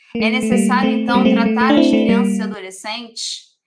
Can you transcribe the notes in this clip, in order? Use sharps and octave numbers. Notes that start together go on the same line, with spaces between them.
A#3
A3
A3
G3 A#3
A3 C4
C4
G3 A#3
A3 C4
A3
A3
D4
C4 E4
A3 C4
G3 A#3